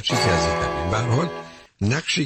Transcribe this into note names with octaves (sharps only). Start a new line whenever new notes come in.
E2 E3 F#4